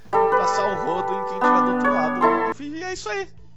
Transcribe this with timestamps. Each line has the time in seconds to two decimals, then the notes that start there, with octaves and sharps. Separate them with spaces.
0.13 G3 A4
0.32 B4
1.41 B3 D4
1.84 C#5
2.21 E4 A4 C6